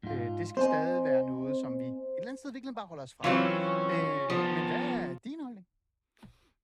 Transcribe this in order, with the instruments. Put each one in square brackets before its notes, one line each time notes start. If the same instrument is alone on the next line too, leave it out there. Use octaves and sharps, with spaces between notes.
[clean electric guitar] G#2 F4
[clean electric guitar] C4 D#5 G#5 [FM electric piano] C5
[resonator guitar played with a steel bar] E3 F#3 C4 [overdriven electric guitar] C#4 [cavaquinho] F4 C#5
[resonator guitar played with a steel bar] F3 [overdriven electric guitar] B3 A4